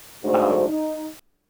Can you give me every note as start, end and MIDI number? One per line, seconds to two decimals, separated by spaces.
0.24 0.66 38
0.24 0.66 44
0.24 0.66 57
0.24 0.66 62
0.24 0.66 66
0.24 0.66 72
0.68 1.05 63